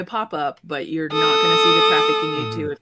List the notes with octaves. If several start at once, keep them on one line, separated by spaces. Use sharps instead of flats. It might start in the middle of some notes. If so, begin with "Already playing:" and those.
A4 D#6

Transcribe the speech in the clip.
a pop up, but you're not going to see the traffic you need to Mm-hmm. if